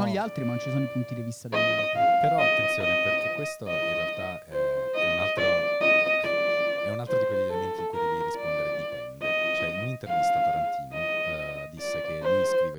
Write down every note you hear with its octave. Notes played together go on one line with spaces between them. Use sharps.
D5
D#5
F5
D#5
D#5
D#5
C5
D#5
D5
D#5
D5
C5
A4
A#4
D5
D#5
F5
D#5
D5
C5